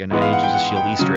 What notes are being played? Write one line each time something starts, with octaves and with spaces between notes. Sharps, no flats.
G#2 E3 G#3 B3
F5
F#5
G5
F#5
G5
C#3 F#3